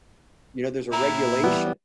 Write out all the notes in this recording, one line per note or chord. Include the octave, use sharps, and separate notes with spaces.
A#2 E4 G4 A#5
E3 G3 B3